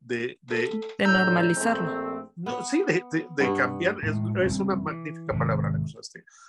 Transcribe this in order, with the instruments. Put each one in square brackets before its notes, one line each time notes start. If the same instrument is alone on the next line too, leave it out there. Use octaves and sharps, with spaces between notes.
[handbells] A4
[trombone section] A2 D4 [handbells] A#5 E6 G6
[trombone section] A#1 A3 C4
[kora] B3
G2 B3
[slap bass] A2 G#3
F#1 G#2 G3 C4
E3
G#1 C3